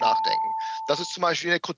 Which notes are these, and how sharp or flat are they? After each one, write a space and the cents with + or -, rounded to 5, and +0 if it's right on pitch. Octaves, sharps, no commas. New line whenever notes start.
A5 +15